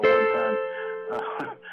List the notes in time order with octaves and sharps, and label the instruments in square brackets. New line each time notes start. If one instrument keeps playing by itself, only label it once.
[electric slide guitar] A4 C5